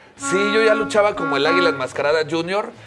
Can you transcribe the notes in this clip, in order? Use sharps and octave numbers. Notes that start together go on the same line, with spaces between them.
C#4
C#4
C#4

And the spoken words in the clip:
Sí, yo ya luchaba como el Águila Enmascarada Junior.